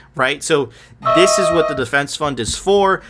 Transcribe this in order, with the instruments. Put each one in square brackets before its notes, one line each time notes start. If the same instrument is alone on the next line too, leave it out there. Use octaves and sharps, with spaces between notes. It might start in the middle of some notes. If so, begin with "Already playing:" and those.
[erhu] D#5 [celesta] E5 C#6 E6